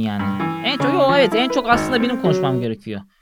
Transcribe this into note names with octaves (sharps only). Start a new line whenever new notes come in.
G2
E3
C#3
F3
E4
B4
G#1
C4
F#3